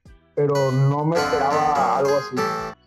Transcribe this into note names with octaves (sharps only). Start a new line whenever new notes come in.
B4
F2 D3 E4 F4 B4 F#5
D3 E3 B3
A#2 F3 F#3
G#4 C5
A2 E3 G4 A4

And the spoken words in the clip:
pero no me esperaba algo así.